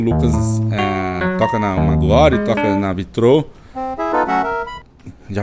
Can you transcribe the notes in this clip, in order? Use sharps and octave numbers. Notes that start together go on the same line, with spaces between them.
D#2
A2
F#4
F#3
A#5
D#2
G#3
D4
C4
E4 G#4 E5
B3 D#4 F4 A4 B4
F#3 A3 C#4 F#4 E5 F#5
A#4 E5
B5